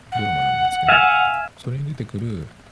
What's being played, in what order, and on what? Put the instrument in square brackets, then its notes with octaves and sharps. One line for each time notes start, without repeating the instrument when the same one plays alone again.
[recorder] F#5
[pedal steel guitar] E5 F5 G#5